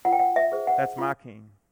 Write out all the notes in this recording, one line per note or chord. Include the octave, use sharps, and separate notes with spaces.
F4 F#5
G5
F#5
E5
G#4 C5
F#5
F4